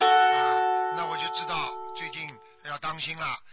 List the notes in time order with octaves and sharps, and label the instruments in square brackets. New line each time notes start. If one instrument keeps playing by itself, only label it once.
[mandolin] F#4 A4 F#5